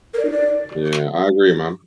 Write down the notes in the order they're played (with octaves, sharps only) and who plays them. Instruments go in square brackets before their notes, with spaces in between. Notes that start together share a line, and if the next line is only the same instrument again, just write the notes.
[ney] A#4
D5
D#4
D5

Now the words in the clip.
Yeah, I agree, man.